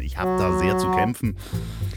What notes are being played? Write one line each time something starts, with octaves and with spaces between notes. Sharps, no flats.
F#3